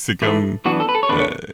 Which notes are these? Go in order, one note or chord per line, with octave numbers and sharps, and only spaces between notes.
A2 E3 A3
F#2 E3 B3 D4 F#4
A4
B4
A4
C#5
E2 D3 A3 D4 B4
C#5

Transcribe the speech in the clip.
c'est comme. euh,